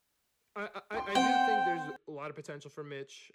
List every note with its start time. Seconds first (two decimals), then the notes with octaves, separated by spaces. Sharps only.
0.94 G5 C6
1.15 C4 C5 F#5 G5